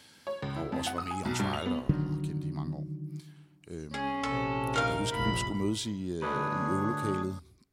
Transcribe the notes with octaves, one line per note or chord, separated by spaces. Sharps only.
C#5
C#2
E4
F2
F#5
D#6
G#5
B1
G2
F7
B3
D3 D#3 F#3 D4
C#4 G#4
A#1 C3 A4
D#4 A#4 F5
F1 A#1 B5
D2 D4 G#4 B4 C#5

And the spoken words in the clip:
og også var med i On Trial, og, og har kendt det i mange år. Øhm, jeg kan huske, at vi skulle mødes i, øh, i øvelokalet,